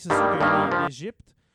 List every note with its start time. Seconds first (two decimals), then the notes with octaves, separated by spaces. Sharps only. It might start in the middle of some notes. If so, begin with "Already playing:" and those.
0.10 G2 D#3 G3 A#3
0.40 G2 D#3 G3 A#3
0.72 F3